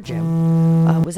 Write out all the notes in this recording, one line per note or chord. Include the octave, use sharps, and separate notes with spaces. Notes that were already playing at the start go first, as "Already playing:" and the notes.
E3